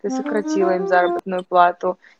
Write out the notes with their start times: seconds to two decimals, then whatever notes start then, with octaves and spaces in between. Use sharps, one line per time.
0.07 C4
0.24 D4
0.42 D#4
0.59 F4
0.77 G4
1.00 F4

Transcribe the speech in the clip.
Ты сократила им заработную плату?